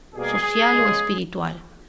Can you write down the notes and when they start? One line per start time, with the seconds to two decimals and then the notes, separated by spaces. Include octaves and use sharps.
0.13 B2 G3 A#3 G#4
0.74 C#3 G#3